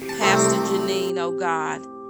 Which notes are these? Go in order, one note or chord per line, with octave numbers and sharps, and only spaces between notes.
A5
C2 C3 A3 C4 C6
D6
C6